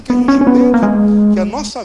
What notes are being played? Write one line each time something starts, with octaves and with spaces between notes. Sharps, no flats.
B3
C#4
C#4
B3
A#3
G#3